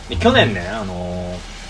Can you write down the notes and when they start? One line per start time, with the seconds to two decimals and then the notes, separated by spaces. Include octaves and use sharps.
0.14 F2
0.23 A#3
0.31 A2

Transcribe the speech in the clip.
で去年ねあの